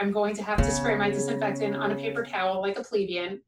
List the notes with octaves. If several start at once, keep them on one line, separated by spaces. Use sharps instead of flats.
C#3 B3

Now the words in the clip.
I'm going to have to spray my disinfectant on a paper towel like a plebeian,